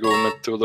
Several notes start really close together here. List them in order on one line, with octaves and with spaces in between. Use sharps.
C#5 C#6 A#5 A4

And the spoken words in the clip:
god metode